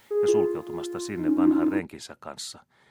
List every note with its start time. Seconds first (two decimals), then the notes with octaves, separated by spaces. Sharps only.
0.11 G#4
0.28 F4
1.19 D#4
1.29 C#4
1.38 D#4
1.46 F4
1.55 D#4